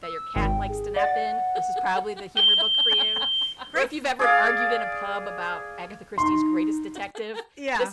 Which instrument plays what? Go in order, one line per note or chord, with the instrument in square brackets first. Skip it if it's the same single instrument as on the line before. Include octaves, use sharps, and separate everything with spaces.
[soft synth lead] E6
[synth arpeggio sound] G#1 [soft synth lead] G5
[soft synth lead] G#4
[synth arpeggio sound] D5 A6 [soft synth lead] F#5
[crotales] G7
[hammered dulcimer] G#4 D5 F5
[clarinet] D#4 [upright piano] C6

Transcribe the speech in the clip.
that your cat likes to nap in. This is probably the humor book for you. or if you've ever argued in a pub about Agatha Christie's greatest detective, Yeah, this